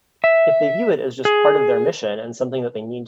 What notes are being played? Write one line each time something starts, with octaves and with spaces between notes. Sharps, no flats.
E5
G#4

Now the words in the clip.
if they view it as just part of their mission and something that they need